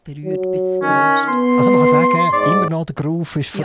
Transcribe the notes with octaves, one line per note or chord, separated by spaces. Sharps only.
F#3
D#3 C#4
B3 C6
G#2 D5